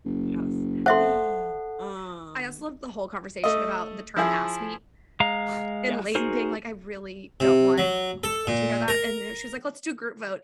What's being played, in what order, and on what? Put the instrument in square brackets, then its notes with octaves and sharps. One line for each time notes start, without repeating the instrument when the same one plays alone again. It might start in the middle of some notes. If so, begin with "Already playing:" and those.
[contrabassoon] F#1
[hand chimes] A4 F#5 [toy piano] C5 E5 C6
[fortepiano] A3 D#5
F3 E4 G#4
[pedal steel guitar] G#3 F5 A#5
D#4 F#4 G#4 A#4 C5
[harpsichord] C3
F#3
A4
A#2
A#4